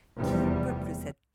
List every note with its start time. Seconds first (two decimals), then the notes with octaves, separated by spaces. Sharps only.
0.18 F1 E2 C3 G3